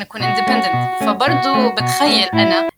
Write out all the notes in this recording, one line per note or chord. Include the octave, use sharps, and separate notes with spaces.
B2 F#4
A3 C#4
B2
A3 C#4
B2 F#4
A3 C#4
B2 F#4
A3 C#4
A2 E4